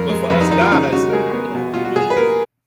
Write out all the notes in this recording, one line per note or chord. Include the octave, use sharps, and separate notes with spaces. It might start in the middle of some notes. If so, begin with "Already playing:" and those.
Already playing: F2 A#2 A#4
G#3
F2 B4
D#4
D#3 D#4
F4
C#3 D#4
C#3 F#4
A#4
G#3 G#4
B3
B2
B2 F4
F#4
B2 G#4
B4
A#3 A#4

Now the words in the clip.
But for us guys, I'm throwing hands.